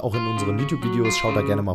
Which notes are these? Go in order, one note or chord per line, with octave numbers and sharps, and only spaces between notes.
F4
C#3
C#4
F#3
F4
C#3